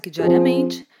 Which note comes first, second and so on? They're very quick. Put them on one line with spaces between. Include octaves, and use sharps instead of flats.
G#4 F3 C4